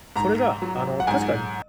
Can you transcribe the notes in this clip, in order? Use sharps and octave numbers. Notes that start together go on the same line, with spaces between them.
G#2 A#5
F#3
F#5
G#2 G#5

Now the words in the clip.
それが、あの、確か